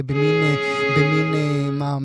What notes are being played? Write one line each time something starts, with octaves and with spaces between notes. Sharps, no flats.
C#4 G#4